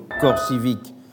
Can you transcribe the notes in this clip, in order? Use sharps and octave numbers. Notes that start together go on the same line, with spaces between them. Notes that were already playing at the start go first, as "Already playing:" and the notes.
A6
E5
F#6
D#6